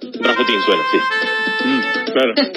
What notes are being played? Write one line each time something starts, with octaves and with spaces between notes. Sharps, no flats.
A#4
C5
A4
A4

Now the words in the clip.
Rasputin suena, sí. Mm, claro.